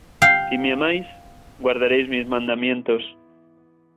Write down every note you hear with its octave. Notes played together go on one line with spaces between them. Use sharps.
F5 G5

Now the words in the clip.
Si me amáis, guardaréis mis mandamientos.